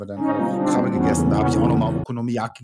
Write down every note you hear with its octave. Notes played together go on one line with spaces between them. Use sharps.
D3 C#4 D#4
G3 C4 F4
D3 C4 D4
G3 C4 F4
E2 B3 C#4
C#3 E3 A3 C4
E2 B3 C#4
C#3 E3 A3 C4
A2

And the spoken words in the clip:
wir dann auch Krabbe gegessen. Da habe ich auch nochmal Okonomiyaki